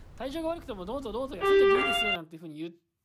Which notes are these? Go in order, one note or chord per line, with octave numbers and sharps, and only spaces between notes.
G4
F5